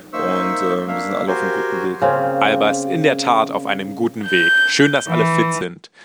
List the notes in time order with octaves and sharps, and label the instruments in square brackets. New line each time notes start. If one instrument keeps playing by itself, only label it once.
[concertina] A#3 D#4 C5 E5 C#6 E6
A#3 D4 E5 F5
F#4 G4 A#4 C5 G5 G#5
[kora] C#3 A#3 C4
[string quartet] G6
E3